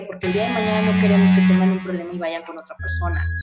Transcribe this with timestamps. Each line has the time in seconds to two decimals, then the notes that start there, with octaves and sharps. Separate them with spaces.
0.24 F#3 G#5
2.79 E2 G#6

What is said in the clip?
Porque el día de mañana no queremos que tengan un problema y vayan con otra persona.